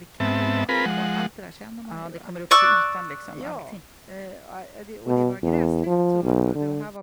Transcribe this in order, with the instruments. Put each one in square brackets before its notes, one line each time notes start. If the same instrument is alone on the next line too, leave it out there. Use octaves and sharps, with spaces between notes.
[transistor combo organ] G#2 B3 C4 E5 A5
C4 F4 G#4 A#4 B4 B5
F3 G#3 F#5
[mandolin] D5 C#6 E6 F#6
[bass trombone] B2
E2
F3
B1
D3